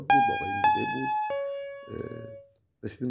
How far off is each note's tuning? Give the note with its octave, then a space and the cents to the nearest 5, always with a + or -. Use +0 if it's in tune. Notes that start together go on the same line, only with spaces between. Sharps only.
G5 +45
G#5 +40
C#5 +10